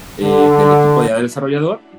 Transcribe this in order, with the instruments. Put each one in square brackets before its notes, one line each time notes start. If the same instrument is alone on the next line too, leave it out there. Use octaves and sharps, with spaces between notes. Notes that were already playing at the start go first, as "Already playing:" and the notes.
[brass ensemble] D3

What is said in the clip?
eh, del equipo de desarrollador,